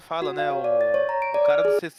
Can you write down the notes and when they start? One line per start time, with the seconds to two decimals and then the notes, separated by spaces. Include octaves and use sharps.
0.22 F#4
0.38 F5
0.51 C#5
0.64 D5
0.81 A6
0.94 C#5
1.09 A#5
1.22 D7
1.34 D5
1.50 F6
1.65 G#4